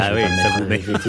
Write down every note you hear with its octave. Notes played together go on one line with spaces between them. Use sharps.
G#5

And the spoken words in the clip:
Ah je oui, pas ça mettre, vous met-